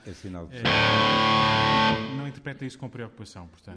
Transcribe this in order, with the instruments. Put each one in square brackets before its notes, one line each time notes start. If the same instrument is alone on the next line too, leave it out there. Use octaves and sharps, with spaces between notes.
[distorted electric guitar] D2 A2